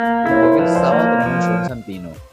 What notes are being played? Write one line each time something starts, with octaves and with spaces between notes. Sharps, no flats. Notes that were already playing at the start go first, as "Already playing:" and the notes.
Already playing: A#3
E4
C#5
A#4 C5
F3 B4 C#5
C5 D5
A#3
F3